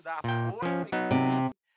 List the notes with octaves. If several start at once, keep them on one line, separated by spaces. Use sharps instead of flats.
A#2 G5
F3 C#4
F#3 B3 D#4
C3